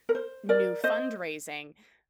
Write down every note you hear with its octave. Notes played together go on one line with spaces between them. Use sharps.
A#4
C5
A#4 D5
C5 D#5